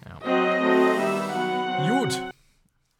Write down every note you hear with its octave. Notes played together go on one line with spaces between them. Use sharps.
F#3 C4 D#5
F#3 A3 C4
D#3 G3 B3 E5
F#3 B3 F#5
F#3 C4